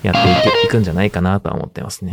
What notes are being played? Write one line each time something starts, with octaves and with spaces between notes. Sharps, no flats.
A#2 G#3 C#4 F5
F5
D#5
C5
A#4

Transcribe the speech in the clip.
やっていくいくんじゃないかなとは思ってますね。